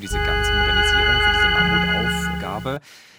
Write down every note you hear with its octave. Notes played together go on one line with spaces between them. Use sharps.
G1 D2 G#4 F#6
D2 F3